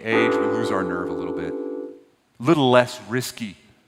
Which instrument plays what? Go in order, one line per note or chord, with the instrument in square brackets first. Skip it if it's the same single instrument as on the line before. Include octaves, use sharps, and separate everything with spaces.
[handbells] C#4 D4 F4 G4 A4 B4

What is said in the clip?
age, we lose our nerve a little bit. A little less risky